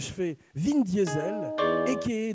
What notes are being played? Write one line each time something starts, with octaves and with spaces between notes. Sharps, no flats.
D#4 G#4
E2 G#4 C5 D5 C#6 D6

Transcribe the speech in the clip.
chevet Vin Diesel, a.k.a.